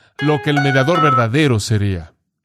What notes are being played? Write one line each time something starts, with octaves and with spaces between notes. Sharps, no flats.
G#4
F#5
C4